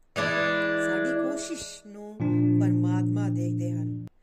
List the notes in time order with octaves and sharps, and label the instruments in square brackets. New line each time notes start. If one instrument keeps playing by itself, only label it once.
[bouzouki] E3 G#3 D4 E4
[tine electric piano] A#2 F3 D4